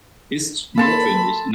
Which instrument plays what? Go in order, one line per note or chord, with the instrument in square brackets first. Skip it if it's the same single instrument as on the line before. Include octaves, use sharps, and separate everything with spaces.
[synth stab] A#3 [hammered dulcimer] A4 A5 C6 [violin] B5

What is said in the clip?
ist notwendig. In